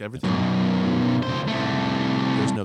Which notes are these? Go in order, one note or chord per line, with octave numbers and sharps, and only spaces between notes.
B1 F#2
C#2 C5
C2 A3